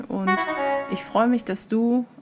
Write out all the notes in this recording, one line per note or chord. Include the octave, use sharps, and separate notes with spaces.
F#4
E4
D#4
C#4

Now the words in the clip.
Und ich freue mich, dass du